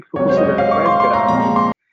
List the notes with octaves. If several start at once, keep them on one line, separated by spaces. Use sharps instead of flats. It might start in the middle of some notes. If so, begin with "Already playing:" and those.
C#2 C3 F#3 C#5
C5
D#5
C#5
F5
C#6
C6
C6
A#5
A#2 F3 G#3 C4 A#5
C6